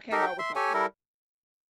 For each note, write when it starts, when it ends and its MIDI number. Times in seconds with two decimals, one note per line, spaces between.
0.12 0.25 63
0.12 0.25 67
0.12 0.25 69
0.12 0.25 70
0.25 0.37 79
0.39 0.52 76
0.39 0.52 84
0.56 0.73 67
0.56 0.73 69
0.56 0.73 73
0.56 0.73 80
0.74 0.86 55
0.74 0.86 64
0.74 0.86 69
0.74 0.86 70